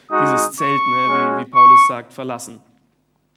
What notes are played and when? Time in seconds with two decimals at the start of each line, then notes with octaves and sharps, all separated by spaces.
0.10 G#3 D#4 F#4 D#6
0.58 C#6
1.06 G#3 C#4 F#4
1.54 C#6